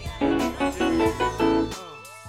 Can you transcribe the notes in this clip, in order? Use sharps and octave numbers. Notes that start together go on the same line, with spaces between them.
C#2 C#3 E3 C#4
F#4
B3 E4
C#4 F#4
E2 E3 C#4 F#4
E4 A4
F#4 B4
E2 C#3 E3 E4 A4